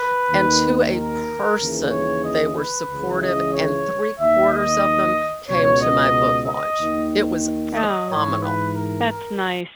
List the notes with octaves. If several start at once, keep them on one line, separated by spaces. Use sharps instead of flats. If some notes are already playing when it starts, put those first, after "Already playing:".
Already playing: B4
D#2 D#3
A#4
D#2 C#3 E3
C#5
D#5
B4
C#2 C#3 E3
D#5
C#5
D#2 D#3 E5
D#5
C#2 B2 C#5
D#5
D#5
D#2 D#3
D#5
G#2 E3 C#5
B4
A#4
A#4